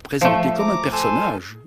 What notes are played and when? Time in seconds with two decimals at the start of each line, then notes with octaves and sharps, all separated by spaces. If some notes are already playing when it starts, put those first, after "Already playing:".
0.21 F3 A3
0.59 A#5 D6
0.92 A4 C5 G#5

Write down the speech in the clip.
présentée comme un personnage